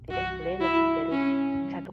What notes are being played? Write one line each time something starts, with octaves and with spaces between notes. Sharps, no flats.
F#4
E4
C#4